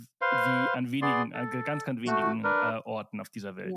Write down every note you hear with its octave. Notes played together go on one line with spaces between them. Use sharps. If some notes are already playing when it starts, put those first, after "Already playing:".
B4 C5 F5 C6
B3 G#4 D5 C6
A4
A3 F#4
D4 A#4 B4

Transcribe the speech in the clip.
wie an wenigen, an ganz, ganz wenigen äh, Orten auf dieser Welt.